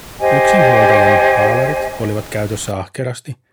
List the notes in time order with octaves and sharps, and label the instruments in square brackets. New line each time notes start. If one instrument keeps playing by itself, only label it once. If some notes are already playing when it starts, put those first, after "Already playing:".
[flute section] G4 C5 D#5 G#5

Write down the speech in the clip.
Yksinhuoltajan haalarit olivat käytössä ahkerasti,